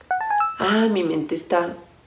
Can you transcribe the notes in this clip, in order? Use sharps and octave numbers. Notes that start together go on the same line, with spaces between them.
F#5
A5
G#5
E6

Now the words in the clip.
Ah, mi mente está